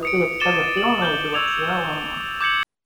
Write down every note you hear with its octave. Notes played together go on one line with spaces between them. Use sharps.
D#6 C#7 D7
D6 A6 D#7 E7 G7
F#7
G6 E7 G7
C#6 E6 G#6 F7
D6 G6 G#6 C#7 F#7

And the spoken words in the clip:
tiek tagad pilnveidots. Ja? Un...